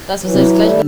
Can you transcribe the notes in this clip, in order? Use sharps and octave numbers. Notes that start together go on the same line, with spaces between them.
E3 F#3
G3 A3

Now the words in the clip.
Das ist jetzt gleich bedeutet.